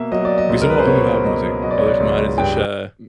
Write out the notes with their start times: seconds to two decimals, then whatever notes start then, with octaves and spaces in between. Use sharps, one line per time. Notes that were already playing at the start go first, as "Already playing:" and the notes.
Already playing: B2 A#3 E5
0.12 F#3 D#5
0.25 D5
0.38 D#5
0.50 C#2
0.62 A#4
0.70 B4
0.79 C5
0.87 B2 C#5
1.24 A#3 D#5
1.63 F#3 D#5
1.71 D5
1.78 C#5
1.86 D5
2.00 C#2
2.38 G2 G5